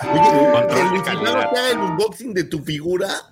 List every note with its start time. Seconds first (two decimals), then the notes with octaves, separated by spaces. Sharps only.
0.02 F3 G3 D#4 E4 F#4 A5
0.23 C4 D4 G4 D5
0.69 F3 A#3 B3 G4 A#4 C#5
1.15 B3 D4 E4
1.40 F5
1.69 A2 G#3 D#4 A#4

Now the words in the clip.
Oye, Control el te haga el unboxing de tu figura.